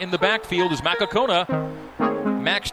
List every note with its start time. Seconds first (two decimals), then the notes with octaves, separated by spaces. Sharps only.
0.21 A4
0.58 A#5 G#6
0.89 A#4 G#6
1.49 D#3 C4
1.99 D#3 A3 A#3 C4 G#4 C#5
2.25 G#3 C4